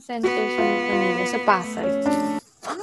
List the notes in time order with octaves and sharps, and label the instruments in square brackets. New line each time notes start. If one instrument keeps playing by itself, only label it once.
[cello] B3 [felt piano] F#4
[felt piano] F4
F4
[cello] A3
[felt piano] C#4
D4